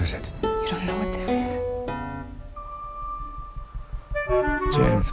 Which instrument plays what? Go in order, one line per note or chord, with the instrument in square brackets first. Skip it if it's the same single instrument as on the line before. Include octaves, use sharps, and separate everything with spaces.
[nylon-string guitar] A4
F#3
B3
C#3
[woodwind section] D5
B2
D4
F#4
D3
F3